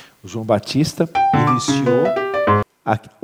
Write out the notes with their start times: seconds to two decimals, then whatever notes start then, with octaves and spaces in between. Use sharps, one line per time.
1.15 G5
1.33 D3
1.47 D6
1.68 C#3
1.86 B3
2.05 E5
2.16 G4
2.34 D5
2.47 G#2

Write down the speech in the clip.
O João Batista iniciou a,